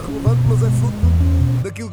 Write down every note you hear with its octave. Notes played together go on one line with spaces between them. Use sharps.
C#4
B2
B2
G#3
G#3
E2
C#4
B2